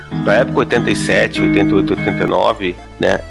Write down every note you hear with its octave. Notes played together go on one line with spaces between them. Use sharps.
E2 D#3 G#3
E2 D#3 G#3
D#3 G#3 D#4
D#3 G#3 D#4